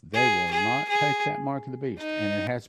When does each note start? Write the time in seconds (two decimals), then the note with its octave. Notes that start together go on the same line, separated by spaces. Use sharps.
0.14 G#4
0.51 G#4
0.89 G#4
1.99 D#4